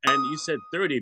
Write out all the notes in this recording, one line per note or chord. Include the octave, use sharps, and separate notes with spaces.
D#6